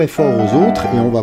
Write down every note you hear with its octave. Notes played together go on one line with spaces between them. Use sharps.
G3 D#5 F5
E5 F#5
G2
G5
E5 F#5
G2
F5 G5